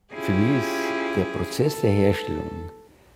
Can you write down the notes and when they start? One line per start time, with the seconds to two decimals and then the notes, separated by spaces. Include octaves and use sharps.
0.13 C#4 E4 F4 G4 G#4
1.62 A4